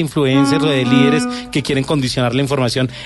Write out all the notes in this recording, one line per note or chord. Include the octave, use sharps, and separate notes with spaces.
C#4
B3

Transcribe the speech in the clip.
influencers o de líderes que quieren condicionar la información